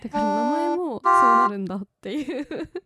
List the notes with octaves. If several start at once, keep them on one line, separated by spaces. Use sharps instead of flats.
D4
F4 G4